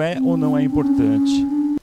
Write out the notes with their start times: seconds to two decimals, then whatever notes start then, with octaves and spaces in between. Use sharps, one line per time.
0.12 C4
0.71 D4
0.81 C#4
1.48 D4